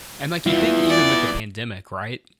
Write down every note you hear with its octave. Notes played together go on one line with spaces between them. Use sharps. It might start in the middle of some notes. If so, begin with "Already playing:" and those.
E2 E3 G3 B3 E4 F4
D5